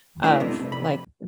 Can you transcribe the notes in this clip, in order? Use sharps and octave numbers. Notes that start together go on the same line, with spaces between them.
A3 D4 E4 G4 A#4 B4
C2 F2 C3
B5